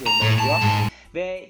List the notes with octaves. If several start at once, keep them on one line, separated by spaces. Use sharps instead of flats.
A#5
A2
A5
G#2